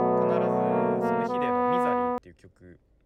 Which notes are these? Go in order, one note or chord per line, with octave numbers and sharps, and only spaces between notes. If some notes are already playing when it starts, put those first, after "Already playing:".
Already playing: B2 F#3 A3 B3
A#3
A#3
B3